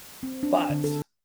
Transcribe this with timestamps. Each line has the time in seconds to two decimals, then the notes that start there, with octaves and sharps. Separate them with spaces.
0.23 C4
0.43 D4
0.70 D3
0.84 A4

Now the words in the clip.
But